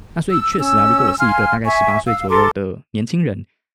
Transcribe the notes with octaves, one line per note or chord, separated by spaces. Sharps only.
E6
C#4 E6
F5 G#5 C6 F6
E5 G#5 C#6
F5 E6
A4 A#4 C6 D6